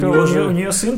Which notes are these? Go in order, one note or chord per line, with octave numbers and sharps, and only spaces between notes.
F4 F#4 A#4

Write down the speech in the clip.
у, него нее, же- у нее сын